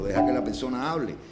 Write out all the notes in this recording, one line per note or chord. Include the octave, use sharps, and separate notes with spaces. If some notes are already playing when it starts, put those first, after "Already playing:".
D4 E5 F#5 G5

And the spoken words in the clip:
Deja que la persona hable,